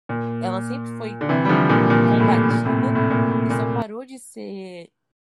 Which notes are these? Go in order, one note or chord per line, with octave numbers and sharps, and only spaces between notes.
A#2
D3
C3 E3
G3
D3 F3
A#2 D3
A#2
A2
A#2
A2 C3
A2
A2 C3
A#2
A2
A#2